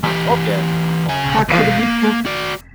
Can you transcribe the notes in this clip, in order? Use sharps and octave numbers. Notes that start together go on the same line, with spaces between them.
E3 G4
C#3 G#5
E2 F5
A#3
F#4 D5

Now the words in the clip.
A, tobie. O. Tak, byliśmy